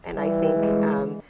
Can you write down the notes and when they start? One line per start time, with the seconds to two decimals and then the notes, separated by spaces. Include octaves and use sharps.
0.16 E3 G3
0.55 G#3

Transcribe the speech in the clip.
And I think um,